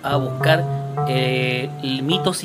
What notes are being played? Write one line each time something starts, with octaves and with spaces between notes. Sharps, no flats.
C3
C#3
D3
D3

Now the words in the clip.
a buscar eh, mitos